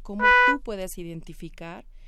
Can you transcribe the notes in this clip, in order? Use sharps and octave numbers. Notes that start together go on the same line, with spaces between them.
B4